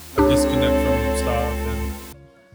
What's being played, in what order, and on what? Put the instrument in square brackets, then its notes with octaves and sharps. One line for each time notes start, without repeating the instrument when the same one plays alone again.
[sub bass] C#2 [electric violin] C4 A4 [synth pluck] D4 G4 [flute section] C#5